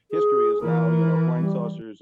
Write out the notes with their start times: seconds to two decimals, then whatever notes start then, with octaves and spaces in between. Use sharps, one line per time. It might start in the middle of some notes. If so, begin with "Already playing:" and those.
0.11 G#4
0.61 E3 A#4
1.39 G3